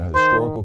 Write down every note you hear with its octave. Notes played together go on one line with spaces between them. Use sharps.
D#3 C5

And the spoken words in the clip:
a historical